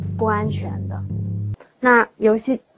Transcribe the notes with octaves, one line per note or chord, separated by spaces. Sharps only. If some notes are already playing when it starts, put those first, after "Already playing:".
Already playing: G2 D3 F3
G2 D3
G#2 F3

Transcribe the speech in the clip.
不安全的。那游戏